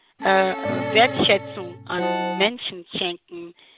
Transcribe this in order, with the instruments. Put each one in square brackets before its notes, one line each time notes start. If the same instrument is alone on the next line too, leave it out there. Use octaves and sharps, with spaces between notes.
[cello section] C#4 A4 [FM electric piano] A5
[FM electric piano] G#2 B2 [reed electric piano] D5
[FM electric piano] F#3 E4 D#5 [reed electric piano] C5 [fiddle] F#5 A5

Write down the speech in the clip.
äh, Wertschätzung an Menschen schenken.